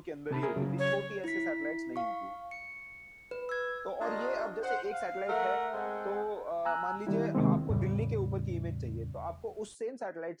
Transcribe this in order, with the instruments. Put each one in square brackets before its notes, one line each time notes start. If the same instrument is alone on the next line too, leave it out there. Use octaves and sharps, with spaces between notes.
[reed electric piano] C3 A5 B5
G#4 A#4 E5
C#3 F#3
[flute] C#5
[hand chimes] E4 B6
F5 C#6
C#7
B4
E6 G#6
[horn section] D4 F4 G4 A#4 C#5 D#5
C5 F#5
F5
A3 A#4 E5 F#5
G#3 C4 G#4 A4 F#5 G5
[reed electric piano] G#5 A#5 E6 F#6
D#3 G3 E4
D#2 C3 D#3 G#3 C4
[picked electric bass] E2 A2 C#3 G3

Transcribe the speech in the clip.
के अंदर ही होती थी, छोटी ऐसे सैटेलाइट्स नहीं होती थी। तो और ये अब जैसे एक सैटेलाइट है तो मान लीजिए आपको दिल्ली के ऊपर की इमेज चाहिए तो आपको उस सेम सैटेलाइट